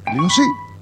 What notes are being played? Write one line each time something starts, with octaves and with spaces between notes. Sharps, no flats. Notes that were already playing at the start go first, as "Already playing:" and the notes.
G5
C#6
B5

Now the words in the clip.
Le digo, sí.